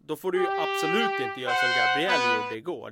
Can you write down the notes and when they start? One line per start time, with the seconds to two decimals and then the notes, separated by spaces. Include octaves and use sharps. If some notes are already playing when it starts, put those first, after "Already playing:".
0.36 G4
1.48 C5 F#5
2.08 B3 B4